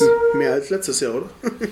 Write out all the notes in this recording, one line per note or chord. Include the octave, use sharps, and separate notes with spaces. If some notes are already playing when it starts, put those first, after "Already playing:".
Already playing: A#4